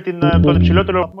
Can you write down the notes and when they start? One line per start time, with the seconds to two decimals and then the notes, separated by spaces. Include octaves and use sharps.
0.22 D3
0.33 F2
0.44 D3
0.54 F2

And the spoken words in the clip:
την, ε, τον υψηλότερο βαθμό